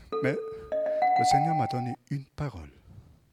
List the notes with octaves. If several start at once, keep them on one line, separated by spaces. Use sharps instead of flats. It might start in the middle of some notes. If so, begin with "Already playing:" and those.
A4
D#5
D#5
F#5
F#5
G5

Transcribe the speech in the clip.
mais le Seigneur m'a donné une parole.